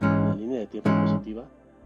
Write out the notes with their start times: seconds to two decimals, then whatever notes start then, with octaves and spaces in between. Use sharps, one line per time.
0.01 G#2 E3 G#3 C#4
0.85 G#2 E3 G#3 C#4